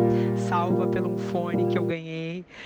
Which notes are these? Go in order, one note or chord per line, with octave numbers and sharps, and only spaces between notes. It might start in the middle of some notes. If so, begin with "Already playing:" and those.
Already playing: A#2 G3 A#3
A#2 G3 A#3
A#2 G3 A#3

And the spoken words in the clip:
salva pelo um fone que eu ganhei